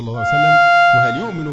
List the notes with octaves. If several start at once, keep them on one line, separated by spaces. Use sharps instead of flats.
F5